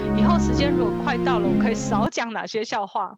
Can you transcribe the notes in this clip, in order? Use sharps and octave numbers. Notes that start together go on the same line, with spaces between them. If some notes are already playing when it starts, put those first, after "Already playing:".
Already playing: C#2 C#3 G#3 D#4 F#4
C#2 C#3 G#3 D#4 F#4
A#2 F3 A#3 F4
A#2 F3 A#3 F4
C#3 G#3 C4